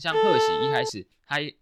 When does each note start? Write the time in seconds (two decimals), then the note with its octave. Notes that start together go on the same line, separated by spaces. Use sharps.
0.12 A4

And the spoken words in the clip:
像贺喜一开始他。